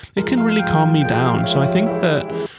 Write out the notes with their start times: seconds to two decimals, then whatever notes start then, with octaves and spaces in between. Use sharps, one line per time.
0.17 G#2 F3 G#3 A#4
0.38 F5
0.59 G#2 F3 G#3 G5
1.02 G#2 F3 G#3 G5
1.15 F5
1.23 E5
1.44 G#2 F3 G#3 C#5
1.66 G4
1.86 E3 G#3 E4
2.18 G4
2.28 E3 G#3 E4 G#4